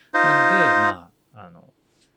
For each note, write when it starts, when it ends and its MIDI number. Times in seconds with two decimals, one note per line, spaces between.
0.14 0.89 63
0.14 0.89 65
0.14 0.89 72